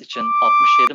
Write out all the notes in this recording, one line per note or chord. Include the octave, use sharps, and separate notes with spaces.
D6